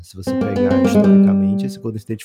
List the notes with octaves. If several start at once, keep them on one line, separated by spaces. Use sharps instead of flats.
C4
A#3
B3
C4
A#3
G#3
G3